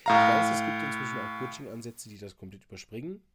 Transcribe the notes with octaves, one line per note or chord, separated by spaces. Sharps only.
A2 F5 A#5